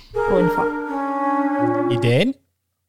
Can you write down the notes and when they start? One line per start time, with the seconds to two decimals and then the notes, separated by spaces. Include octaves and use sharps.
0.15 G#4 A#4
0.36 D4
0.87 C#4
1.61 A#2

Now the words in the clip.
pour une fois. Eden?